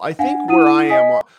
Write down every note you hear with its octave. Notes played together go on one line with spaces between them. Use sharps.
D4 F5 F#5 G#5
E4 F#5 D#6 D#7
D#5 G#5 D#6 B6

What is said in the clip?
I think where I am, uh,